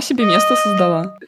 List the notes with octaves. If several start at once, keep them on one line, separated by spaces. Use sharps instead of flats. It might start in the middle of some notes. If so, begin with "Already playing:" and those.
D#5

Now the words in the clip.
себе место создала.